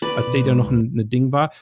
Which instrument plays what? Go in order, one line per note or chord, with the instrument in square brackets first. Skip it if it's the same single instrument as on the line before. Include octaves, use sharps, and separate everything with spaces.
[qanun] B4 D5 B5
[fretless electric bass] B2
G#2
D2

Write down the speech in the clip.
als Stadia noch ein, ein Ding war.